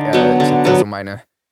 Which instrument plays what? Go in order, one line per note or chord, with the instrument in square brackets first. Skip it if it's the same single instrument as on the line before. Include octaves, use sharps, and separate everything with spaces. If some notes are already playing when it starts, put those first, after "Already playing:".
Already playing: [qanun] D3 D#4
F#3 B3
D3
F#3 B3